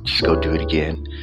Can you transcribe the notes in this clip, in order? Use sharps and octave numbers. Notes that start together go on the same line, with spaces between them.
E4 G4 G#4 B4 C#5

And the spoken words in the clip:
just go do it again.